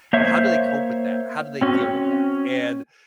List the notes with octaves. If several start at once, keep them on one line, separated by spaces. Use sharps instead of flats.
A#3 C5 C#5 E5
C4 C#4 F#4